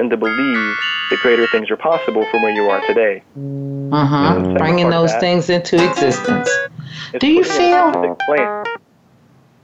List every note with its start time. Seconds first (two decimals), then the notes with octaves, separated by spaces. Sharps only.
0.24 D#6 F6 G#6 C7 C#7
0.54 C#6 D6 F#6 A6 B6 C#7
0.81 A6 F7 F#7
1.10 A6 C#7 F#7
1.42 F6 A#6 E7
1.92 C5
2.21 A4
2.34 G#5
2.55 A5
2.69 C#4
2.82 A4
3.36 C#3
4.20 F#2
5.78 G3 G#3 C4 C5 C#5
5.96 C#4 F4
6.11 G3 B3
6.24 B3 B4
6.46 B4 C#5
7.50 G4
7.72 D4
7.94 F2
8.20 G5
8.37 G#3
8.65 A#4